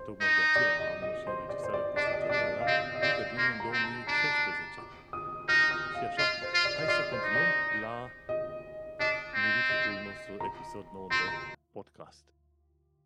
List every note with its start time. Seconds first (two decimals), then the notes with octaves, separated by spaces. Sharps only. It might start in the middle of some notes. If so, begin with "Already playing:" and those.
Already playing: C5
0.21 D#4
0.56 D5
0.79 D#5
1.02 D#5
1.27 C5
1.49 D5
1.64 C5
1.74 D5
1.96 D4 D5
2.05 D#5
2.13 D5
2.21 D#5
2.29 D4 D5
2.37 D#5
2.46 D5
2.61 F5
2.67 C4 D#5
2.95 D#5
3.02 C4 D5
3.37 A#3 C6
3.60 A#5
3.72 C4
3.84 A5
4.07 D4 A#5
4.78 D6
5.13 D#6
5.48 D#4 F6
5.71 D#6
5.95 F5
6.18 F4 D#5
6.42 C5
6.54 F4
6.65 D5
6.82 D#5
6.88 F4 D5
7.12 C5
7.24 D#4
7.35 D5
8.29 D#5
9.00 D4 D#5
9.34 C4
9.70 D#5
10.40 A#5
11.11 C4 C6
11.28 A#5